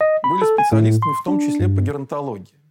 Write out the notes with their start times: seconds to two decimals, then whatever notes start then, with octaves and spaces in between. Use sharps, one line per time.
0.01 D#5
0.24 B5
0.42 A4
0.58 G#5
0.72 A2
1.02 C6
1.28 D4
1.60 G2